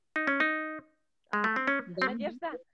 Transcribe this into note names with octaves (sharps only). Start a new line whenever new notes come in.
D#4
C#4
D#4
G#3
A3
C4
C#4
C4